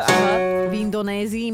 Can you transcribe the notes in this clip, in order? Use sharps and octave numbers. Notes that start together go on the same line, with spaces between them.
F#3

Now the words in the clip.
Aha. V Indonézii